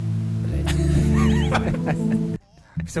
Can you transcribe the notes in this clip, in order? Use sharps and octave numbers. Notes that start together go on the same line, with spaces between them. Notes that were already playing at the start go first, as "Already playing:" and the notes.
Already playing: A2 E3
D2 D3 F3 E4
E4
A3
G#2 E3 A3
B3
A3